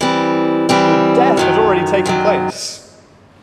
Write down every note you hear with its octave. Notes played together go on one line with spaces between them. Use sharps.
E3 G3 C4
E3 G3 C4
F#2 D#3 F#3
F#2 D#3 F#3